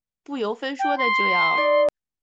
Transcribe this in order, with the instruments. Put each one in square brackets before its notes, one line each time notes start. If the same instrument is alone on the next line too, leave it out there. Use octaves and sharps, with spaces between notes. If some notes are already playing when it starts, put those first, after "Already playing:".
[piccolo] G5
C6
[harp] D#4 D5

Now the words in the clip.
不由分说的就要